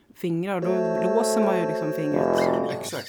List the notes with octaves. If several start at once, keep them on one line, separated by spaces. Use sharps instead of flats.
A3 F#4 C5 C#5
F1